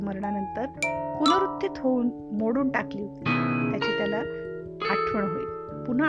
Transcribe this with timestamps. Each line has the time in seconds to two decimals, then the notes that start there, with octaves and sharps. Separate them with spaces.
0.23 G#5
0.82 C5 E5 A#5 D7
1.26 B5 D6 E6
3.26 B2 D#3 B3 E4 G#4
3.81 A#4 A#5
4.82 G#4 A4